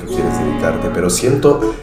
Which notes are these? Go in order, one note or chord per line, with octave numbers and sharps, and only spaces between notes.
A#2 G#3 C#4 F#4
F#4
G#4
A#4
E4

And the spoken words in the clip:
qué quieres dedicarte, pero siento